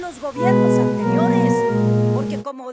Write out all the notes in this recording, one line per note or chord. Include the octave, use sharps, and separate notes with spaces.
B2 G#3 B4
B2 F#3 A#3 A#4
A#2 G#3